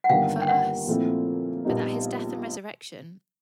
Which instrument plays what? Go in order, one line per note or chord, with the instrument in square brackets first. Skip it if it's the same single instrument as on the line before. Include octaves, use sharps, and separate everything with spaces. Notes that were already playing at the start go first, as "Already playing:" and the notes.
[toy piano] F#5
[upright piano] G1 G2 D#3 G3 A#3 [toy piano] F5 G5
[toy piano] G5
E5 F#5
[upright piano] A#2 F3 A3 C4 E4
A#1 A#2 G3 B3 D#4